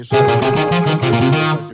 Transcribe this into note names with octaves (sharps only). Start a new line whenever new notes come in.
C3 G#4
A#2
C3 G#4
D#3
F3
D#3
C3 F4
A#2
C3
D#3